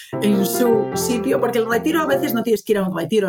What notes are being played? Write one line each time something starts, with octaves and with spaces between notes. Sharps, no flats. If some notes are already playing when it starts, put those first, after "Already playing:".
C3 E4
A#3
F4
G3 F4
G4
C3
F2 G4
A4
G3 G4
C3
C4
F2
G3
G4
C3 F4